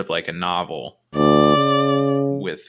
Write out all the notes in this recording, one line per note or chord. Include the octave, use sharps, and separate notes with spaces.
D2 D5
C#3